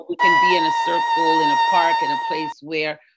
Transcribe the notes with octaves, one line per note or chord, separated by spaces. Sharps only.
B5
A#5